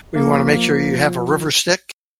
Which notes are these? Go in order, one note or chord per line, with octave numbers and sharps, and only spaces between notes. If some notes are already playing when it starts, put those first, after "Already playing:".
F3 A#3